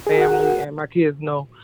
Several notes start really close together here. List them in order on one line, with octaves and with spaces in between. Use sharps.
G#4 A#4 F#4 F#5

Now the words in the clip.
family and my kids know.